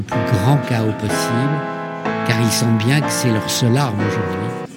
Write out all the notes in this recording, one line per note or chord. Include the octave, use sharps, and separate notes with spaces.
C3 F3 A#3 D#4
E3 G#3 C4 E4
A2 E3 A3
A#2 F3 A#3 D4
D#3 F#3 B3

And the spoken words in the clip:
plus grand chaos possible, car ils sentent bien que c'est leur seule arme aujourd'hui